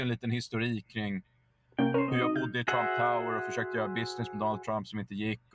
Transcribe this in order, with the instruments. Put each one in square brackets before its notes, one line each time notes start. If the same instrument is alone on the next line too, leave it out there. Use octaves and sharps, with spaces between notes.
[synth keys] C3 [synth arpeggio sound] A#3 C#4 [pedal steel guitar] G5
[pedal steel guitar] C#4 C5 [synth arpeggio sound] A#4
[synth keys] C4 F#4 [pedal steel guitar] D#5
[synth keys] D#4
[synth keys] C#3 [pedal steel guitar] F6 [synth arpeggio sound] G6
[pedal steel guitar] F#4 G#4 C5 E5 F#5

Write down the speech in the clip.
en liten historik kring hur jag bodde i Trump Tower och försökte göra business med Donald Trump som inte gick.